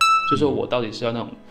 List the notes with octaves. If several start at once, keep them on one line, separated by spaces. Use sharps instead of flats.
E6